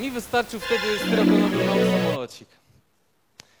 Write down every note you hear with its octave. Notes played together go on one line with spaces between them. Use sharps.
B4 C5 G#5 C6 F6 A6
F#3 A#3 D4 E4
B2 F#3 A4 B4 C#5 D#5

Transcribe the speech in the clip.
Mi wystarczył wtedy styropianowy mały samolocik.